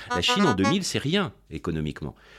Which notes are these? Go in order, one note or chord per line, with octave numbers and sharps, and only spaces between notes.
B3
B3
G#3
B3
C#4